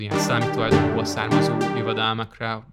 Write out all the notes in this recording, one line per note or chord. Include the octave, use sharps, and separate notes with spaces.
D#3 G3 D4
G4
F#2 D3 A3 D4 G4
D#3 G3 D4 G4
G4